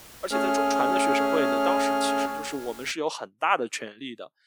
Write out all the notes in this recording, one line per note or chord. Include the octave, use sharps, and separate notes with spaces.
A3 C#4 G#4 F6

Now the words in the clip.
而且在中传的学生会呢，当时其实就是我们是有很大的权利的，